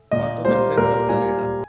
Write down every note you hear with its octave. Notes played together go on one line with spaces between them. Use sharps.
A#2 D#5
G3 A#3 C5
A#2 A#4
G3 A#3